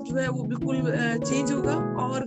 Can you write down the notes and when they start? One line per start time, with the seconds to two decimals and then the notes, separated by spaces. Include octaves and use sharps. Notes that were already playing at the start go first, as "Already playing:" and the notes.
Already playing: C#4 E4
0.10 E3
0.27 C#3
0.44 A#3
0.61 D#3 C#4 E4
0.79 D#3
0.95 A#3
1.12 A#3 B4
1.22 C#5
1.29 D#3 G#4 B4
1.46 A#3
1.57 F#4
1.64 B2 E4 G#4
1.80 G#3
1.97 B2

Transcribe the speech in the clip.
जो है वो बिल्कुल चेंज होगा और